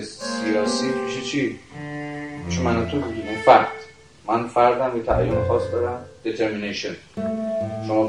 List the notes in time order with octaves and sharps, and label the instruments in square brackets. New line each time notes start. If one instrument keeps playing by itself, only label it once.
[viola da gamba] G#3 A#3 [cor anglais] C5 [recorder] C#5
[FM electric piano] B3 G5 [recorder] G4
[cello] D3
F2
E5
A4
[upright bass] A#2 B3
[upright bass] F#2 [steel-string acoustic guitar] D3 B3 C5
[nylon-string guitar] A3
A2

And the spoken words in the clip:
سیاسی میشه چی؟ میشه من تو این فرد. من فردم یه تعیون خاص دارم determination. شما